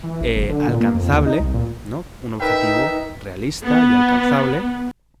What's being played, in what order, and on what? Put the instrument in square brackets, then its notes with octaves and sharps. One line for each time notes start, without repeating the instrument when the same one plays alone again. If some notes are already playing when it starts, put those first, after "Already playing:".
[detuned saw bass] E3
A1
F#1
D3
A#2
A#3
F2
D#2
D#4
C2
A#2
[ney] D#4 [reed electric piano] A#4 B4 G5 [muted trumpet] E5
[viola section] B3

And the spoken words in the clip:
Eh, alcanzable, un objetivo realista y alcanzable